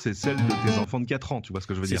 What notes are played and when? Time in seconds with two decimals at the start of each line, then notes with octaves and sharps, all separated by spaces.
0.24 C#4
0.38 A#2
0.50 G4
0.67 A3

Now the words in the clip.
c'est celle de tes enfants de 4 ans, tu vois ce que je veux dire